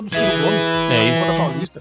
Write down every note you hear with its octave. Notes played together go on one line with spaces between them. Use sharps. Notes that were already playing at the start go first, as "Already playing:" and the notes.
E3 G#4 E5 G#6